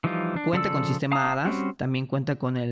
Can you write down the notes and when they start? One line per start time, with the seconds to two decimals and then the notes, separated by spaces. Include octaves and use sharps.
0.04 E3 F3 G3 D#4 F4
0.36 D4
0.53 C#3 F3 A4 D5 E6
1.12 F5 A5 A#5 D#6
1.45 G3 C4 C#4 F#4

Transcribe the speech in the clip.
Cuenta con sistema ADAS, también cuenta con